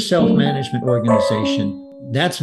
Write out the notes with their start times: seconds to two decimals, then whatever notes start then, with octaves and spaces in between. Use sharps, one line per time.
0.19 F#3 A3 A#3 D4
0.46 G5
0.88 D5
1.08 C5 C#5 D#5 E5 A5 B5
1.43 C#4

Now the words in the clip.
self management organization, that's